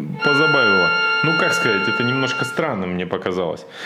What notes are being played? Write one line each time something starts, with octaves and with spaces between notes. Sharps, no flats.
A4 F6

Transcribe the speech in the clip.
позабавило? Ну, как сказать, это немножко странно мне показалось.